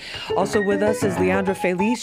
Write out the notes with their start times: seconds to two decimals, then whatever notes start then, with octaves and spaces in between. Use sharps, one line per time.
0.14 F7
0.30 A4
0.41 C#2
0.53 A#6
0.71 D4
0.87 B4
1.02 A#1
1.16 F#2
1.33 B4
1.47 G#5
1.79 A5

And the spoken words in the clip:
Also with us is Leandra Feliz.